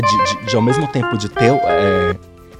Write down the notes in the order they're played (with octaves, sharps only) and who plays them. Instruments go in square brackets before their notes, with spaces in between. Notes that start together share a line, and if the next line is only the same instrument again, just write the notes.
[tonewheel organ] D5 [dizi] C6
[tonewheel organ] C5
D5
C5
[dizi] A#5
[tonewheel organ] G#4 [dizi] G#5
[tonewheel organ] F4
[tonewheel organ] G4 [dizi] F5
[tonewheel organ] G#4